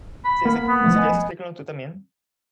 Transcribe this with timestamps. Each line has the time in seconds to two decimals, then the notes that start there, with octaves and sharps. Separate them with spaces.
0.25 B5
0.45 A#3 A#4 F#5 B5
0.68 B3
0.84 F3 G#3 A3
0.96 D#5 G#5